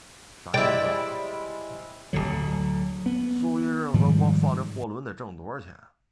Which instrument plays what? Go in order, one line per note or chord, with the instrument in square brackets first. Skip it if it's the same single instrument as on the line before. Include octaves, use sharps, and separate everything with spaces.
[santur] G3 G#3 C5 [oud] E4 D5 [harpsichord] G5
[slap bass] D1 G#1 D3 F#3
B3
G#2 D#3 F3 G3